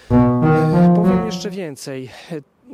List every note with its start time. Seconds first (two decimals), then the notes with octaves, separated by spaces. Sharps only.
0.11 B2
0.42 D#3
0.73 F3
1.04 F#3